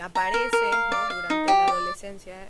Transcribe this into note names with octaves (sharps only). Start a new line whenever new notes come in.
A#5
A#4
A#4
F5
D5
F5
D#4
G4
D5